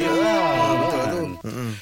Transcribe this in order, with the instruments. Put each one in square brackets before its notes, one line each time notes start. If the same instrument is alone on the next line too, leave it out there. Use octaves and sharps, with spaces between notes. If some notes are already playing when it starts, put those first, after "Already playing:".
Already playing: [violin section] E4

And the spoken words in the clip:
Ya, Ah, betul lah tu. Mm-mm.